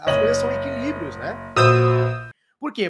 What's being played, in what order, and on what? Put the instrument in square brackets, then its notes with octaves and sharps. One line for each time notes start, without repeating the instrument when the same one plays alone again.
[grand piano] F#1 F#7 [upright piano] C#5 D#5
[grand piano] A#1 G6 [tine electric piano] F#4 B4 C5 [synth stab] D#6 E6